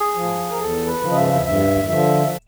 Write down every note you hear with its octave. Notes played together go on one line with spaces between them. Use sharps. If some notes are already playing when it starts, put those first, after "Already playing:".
Already playing: G#4
F3
A#4
E2 A4
B4
C#3 F3
D#5
E5
G2 E5
D3 F3 E5